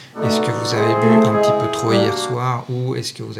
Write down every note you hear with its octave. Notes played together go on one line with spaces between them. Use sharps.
A3 B3 D#4 F#4 A4 D5
G#3 C4 E4 G#4 C5
A3
G#3 C4 E4 G#4
G3 A#3 D4 F#4